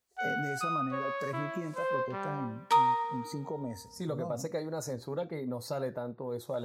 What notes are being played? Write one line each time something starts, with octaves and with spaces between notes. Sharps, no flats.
F#5
D#6
C#5
E4
C5
G3
A#4 D#6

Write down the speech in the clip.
de esa manera, 3.500 protestas en, en, cinco meses. Sí, lo que pasa es que hay una censura que no sale tanto eso al